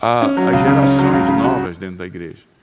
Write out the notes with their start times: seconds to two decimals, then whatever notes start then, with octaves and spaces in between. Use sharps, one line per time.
0.22 C#4
0.37 F#3
0.53 C#2
0.68 C#3
0.83 C#4
0.99 F#3
1.13 C#2
1.28 C#3
1.44 F#4